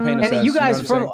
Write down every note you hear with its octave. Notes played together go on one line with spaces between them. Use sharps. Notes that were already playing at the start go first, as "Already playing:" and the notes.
Already playing: A#3
A#3
B3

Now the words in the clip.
to paint us And as. you guys I'm from?